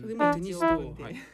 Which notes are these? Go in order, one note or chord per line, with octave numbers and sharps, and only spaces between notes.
D4
E4